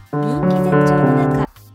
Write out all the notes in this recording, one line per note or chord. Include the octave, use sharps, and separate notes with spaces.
D3
F#3
D3
C3